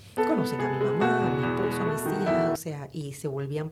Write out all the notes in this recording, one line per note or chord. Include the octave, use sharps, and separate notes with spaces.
B3 A4
B3
G#3 G#4
G#3
B2 F#4
E2
E2
G#3
A3
D#3
E2 E4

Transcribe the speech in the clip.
Conocen a mi mamá, a mi esposo, a mis hijas, o sea, y se volvían